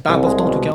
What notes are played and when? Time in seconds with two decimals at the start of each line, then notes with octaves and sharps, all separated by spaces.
0.09 C2
0.26 G#3
0.45 B2